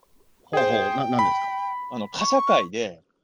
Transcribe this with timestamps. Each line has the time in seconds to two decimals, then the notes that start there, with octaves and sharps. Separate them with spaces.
0.53 G#4 C5 G5
1.19 B5
2.20 C#6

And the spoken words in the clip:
ほうほう、な、なんですか？あの、貨車会で、